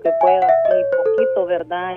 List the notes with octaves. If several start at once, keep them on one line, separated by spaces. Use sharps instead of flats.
E5
G#5
F#5
F#5
E5
D#5
C#5
C5
A4
C5